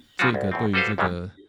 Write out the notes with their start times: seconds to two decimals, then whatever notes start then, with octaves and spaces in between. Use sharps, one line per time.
0.19 C#3 F3 G3 C4 F4 F#4
0.34 C2
0.51 E2 A2 C4
0.74 G3 F#4 A4 B4 C5 F5
0.98 D#2 A#2 C#3 G3 G#3